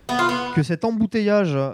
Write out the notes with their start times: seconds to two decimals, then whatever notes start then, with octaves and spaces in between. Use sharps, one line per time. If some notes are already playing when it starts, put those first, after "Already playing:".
0.09 B3
0.19 F4
0.29 B3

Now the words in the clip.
que cet embouteillage